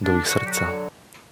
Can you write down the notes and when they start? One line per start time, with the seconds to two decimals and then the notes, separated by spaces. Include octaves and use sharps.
0.04 D3 D4
0.28 F#4
0.36 F#3
0.45 G4
0.51 F#4
0.67 D3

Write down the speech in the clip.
do ich srdca.